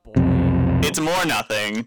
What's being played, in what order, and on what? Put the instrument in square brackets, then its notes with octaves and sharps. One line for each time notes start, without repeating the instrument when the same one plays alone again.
[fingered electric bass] B1 F2 C3